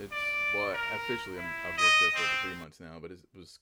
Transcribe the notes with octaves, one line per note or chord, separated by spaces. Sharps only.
D5
A#4
E4
D#5
C4